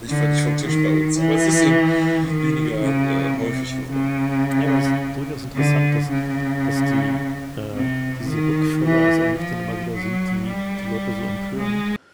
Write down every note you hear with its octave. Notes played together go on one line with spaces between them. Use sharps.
D3
D#3
E3
D#3
C#3
C3
C#3
D3
C#3
C3
D#3
E3
F3
F#3
G3
G#3